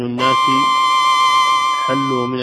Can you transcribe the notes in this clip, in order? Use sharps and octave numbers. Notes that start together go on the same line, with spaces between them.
C6 D6